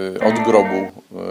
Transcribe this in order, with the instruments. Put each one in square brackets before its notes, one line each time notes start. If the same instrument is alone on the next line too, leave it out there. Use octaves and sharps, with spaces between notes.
[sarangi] A3 [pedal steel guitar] C4
[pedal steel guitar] D#4
D4
[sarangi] A#3 [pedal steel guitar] D4
[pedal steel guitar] D#4